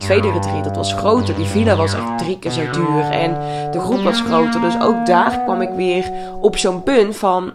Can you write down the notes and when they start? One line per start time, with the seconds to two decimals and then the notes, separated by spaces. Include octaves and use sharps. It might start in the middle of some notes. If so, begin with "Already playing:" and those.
Already playing: G2
1.17 G2
1.34 G2
1.51 G2
1.64 F#2
1.68 G2
1.95 A#2
2.46 B2
2.72 D3
3.74 F#3
3.92 G3
4.09 A#3
4.26 A#3
5.29 B3
5.46 A#3
5.64 F#3
6.83 E3